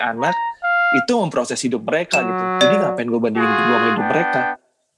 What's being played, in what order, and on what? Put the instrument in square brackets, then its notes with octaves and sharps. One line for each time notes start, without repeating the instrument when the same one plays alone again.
[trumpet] A#5
F5
[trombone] F#3 [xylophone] E7
[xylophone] D5
[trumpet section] F4 F#4 G#4
B3 D4 G5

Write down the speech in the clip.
anak itu memproses hidup mereka gitu jadi ngapain gue bandingin hidup gue sama hidup mereka